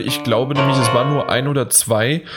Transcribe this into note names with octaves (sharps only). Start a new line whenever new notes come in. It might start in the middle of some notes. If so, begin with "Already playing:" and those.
D3
C3 F3 F#3 A#4
F4 F#4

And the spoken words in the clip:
Ich glaube nämlich, es war nur ein oder zwei.